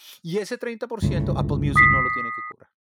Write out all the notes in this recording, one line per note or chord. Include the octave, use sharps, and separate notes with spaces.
G1 C#2 A2
D#6 B6 C7